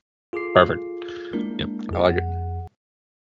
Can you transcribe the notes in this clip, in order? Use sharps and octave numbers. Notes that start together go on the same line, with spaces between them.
F4 G#4 A4 D6 C7
G#3 A#3 D4 E4 A#4
F2 G#4 F#5